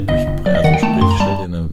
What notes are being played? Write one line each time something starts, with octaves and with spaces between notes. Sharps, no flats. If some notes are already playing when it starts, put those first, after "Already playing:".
Already playing: G2
G1 D#5
G1
F#3 D5
D#5
D#3 F#5
G5
A3 A5
F#2 C6
A#5
G3 A5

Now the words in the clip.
durch, also sprich, stell dir eine,